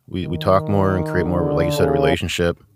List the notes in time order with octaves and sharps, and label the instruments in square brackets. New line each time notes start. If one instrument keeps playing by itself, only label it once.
[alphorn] D#3
D3
C#3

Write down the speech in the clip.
We we talk more and create more, like you said, a relationship,